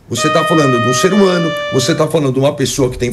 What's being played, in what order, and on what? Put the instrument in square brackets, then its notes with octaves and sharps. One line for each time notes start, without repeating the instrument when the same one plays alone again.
[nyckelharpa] D#5
D5